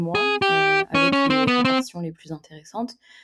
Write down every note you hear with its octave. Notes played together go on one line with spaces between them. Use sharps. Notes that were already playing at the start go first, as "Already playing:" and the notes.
G#4
G4
C#4
C#4
C4
B3
C4